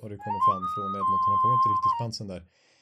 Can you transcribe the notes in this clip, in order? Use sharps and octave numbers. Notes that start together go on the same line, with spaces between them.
G#5
A#5
C6
D6
D#6
C6
C6
A#5